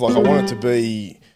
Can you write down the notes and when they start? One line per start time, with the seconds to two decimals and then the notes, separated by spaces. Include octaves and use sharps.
0.08 B3
0.16 G#3
0.25 G3